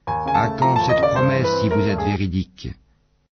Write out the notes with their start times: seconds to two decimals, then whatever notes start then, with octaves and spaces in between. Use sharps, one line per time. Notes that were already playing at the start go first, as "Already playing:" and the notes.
0.07 D#2 G#5
0.26 C#3 G#5
0.34 A5
0.44 A3
0.62 F3 A#5
0.76 D#2 A5
0.89 D#5
0.98 C#3 D5
1.16 G2 C5
1.35 E3
1.44 B4
1.53 C4
1.71 A3 A#4
1.89 G2
1.98 G#4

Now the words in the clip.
à quand cette promesse si vous êtes véridique?